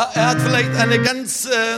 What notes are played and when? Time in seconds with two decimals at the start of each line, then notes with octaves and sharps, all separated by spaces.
0.16 D#3
0.37 C3
0.57 C3
0.78 A#3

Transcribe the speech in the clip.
er hat vielleicht einen ganz äh,